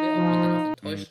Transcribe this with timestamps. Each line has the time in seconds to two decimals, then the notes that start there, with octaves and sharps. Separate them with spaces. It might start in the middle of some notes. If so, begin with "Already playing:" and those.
Already playing: D#4
0.17 F3